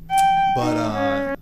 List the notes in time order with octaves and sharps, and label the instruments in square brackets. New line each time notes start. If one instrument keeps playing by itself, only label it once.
[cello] G5
D#4
C#4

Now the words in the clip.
but uh